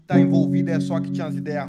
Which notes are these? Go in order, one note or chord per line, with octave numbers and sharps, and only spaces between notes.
C#3 F#3 C#4